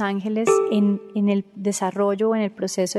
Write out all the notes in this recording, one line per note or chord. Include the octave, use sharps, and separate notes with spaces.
G4 A4